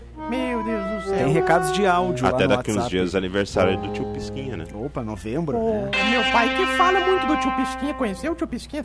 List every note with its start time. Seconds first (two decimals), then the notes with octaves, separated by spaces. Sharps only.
0.16 D#4
0.36 E4
0.68 E5
1.03 G3
1.33 F#4
1.93 B2
3.55 G#2 G#4 C5 G5
5.94 C4 C5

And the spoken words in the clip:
Meu Deus do céu. Tem recados de áudio Até lá no daqui uns WhatsApp. dias aniversário do tio Pisquinha, né? Opa, novembro, né? O meu pai que fala muito do tio Pisquinha, conheceu o tio Pisquinha?